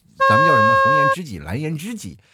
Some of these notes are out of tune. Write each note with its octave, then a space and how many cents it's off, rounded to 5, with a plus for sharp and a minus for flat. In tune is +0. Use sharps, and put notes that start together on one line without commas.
C#5 -45